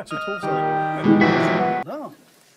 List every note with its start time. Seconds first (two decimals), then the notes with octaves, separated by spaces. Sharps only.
0.11 D#5 F6
0.43 D#3 G3 G4
1.04 B2 E3 G#3
1.21 E3 F3 F#4 B6
1.59 B3